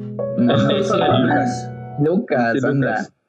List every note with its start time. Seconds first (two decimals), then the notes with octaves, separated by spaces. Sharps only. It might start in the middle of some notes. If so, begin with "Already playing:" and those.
Already playing: B2 G#3
0.19 C#5
0.49 G#3 C#5
0.54 B2
0.69 C#5
0.90 D5
1.01 F#5
1.10 B2 F#3 A3 E5
1.30 F#5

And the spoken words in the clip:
No. Lucas. Lucas, anda.